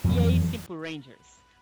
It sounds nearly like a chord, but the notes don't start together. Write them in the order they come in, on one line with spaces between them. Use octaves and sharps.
F2 F#3 E3